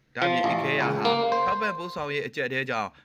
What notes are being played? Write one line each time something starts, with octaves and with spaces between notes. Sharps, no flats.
F3
A1
C#2
A#3
C5